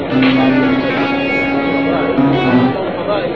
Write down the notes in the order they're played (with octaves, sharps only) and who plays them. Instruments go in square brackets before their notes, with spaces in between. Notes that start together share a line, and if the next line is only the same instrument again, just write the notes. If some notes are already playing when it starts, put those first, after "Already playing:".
[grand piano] C3 [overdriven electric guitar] D4
[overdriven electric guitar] C#4
D#4
D4
C#4
C#4
C4
C#4
C#4
[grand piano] C#3
[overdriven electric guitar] F#4
[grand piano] C3
[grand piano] B2 [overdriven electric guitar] G4
[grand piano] C3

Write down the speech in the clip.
والقاضي وكذا فضائل القران